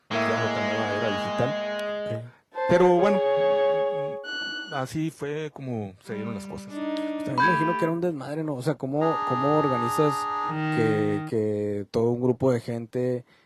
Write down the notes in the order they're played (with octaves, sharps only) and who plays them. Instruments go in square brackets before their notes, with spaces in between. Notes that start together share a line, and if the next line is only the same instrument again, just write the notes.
[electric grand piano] A2 A#3 E5 [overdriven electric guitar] G#3
[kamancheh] C5 A5
G#4 C#5
F#6
[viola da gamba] G3
D4 D#4
[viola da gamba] A3 G4 [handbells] B5 G6 G#6
[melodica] D4 G#4 A#5
[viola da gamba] D#3